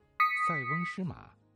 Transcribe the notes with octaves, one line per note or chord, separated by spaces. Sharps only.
D#6 B6 C#7